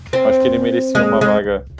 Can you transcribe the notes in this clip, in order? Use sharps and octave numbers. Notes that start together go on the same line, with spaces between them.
C4
G#3
G#3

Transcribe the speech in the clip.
Acho que ele merecia uma vaga,